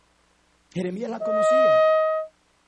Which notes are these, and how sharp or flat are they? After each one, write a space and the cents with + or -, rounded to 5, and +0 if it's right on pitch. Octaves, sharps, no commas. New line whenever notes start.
D#5 +20